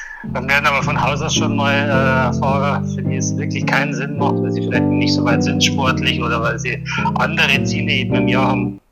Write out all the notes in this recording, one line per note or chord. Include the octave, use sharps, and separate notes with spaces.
E2 C#3 F#3 A3
E2 C3 D#3 F#3
A2 F#3 A3 C#4 E4
F2 C3 E3 A3
G2 D3 G3
G#2 D#3 G3 C4 D#4
D3 F3 A3 C#4
A2 F3 A#3 D4 G4
G2 D3 G3 B3 D4
G2 D#3 F#3 B3
F2 D3 F#3 A#3 D#4
C#2 C3 E3
F2 D3 F3 G#3
B1 A2 F#3 A#3
C#2 B2 G3 A#3 D4